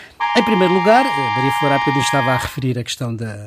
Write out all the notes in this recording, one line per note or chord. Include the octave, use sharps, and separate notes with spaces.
G#5 A#5 C6 D6